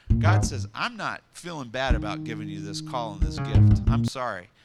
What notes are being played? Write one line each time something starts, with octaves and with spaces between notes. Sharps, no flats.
A#2
G2
G#2
G2
D#3
D#3
C#3
G#2
G2
A#2